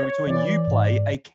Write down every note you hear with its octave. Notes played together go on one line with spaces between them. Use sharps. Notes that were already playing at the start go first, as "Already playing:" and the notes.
Already playing: C#5
E3 D5
G#2